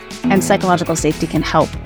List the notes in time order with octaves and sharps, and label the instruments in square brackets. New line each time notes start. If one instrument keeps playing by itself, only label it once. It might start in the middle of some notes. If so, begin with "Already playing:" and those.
[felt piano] E2